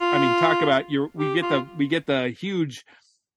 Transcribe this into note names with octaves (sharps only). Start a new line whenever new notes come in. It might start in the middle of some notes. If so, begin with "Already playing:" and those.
Already playing: F4
G4
F4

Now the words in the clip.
I mean, talk about your. We get the we get the huge